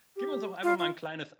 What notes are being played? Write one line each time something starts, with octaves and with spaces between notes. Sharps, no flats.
G4
F4
F4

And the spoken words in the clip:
Gib uns doch einfach mal ein kleines